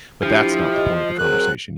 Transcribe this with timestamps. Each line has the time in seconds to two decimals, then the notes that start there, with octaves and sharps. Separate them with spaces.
0.22 F3 D4 E4 G4
0.74 D#5
1.18 F#3 C4 G#4 A#4 F#6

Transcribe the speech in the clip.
but that's not the point of the conversation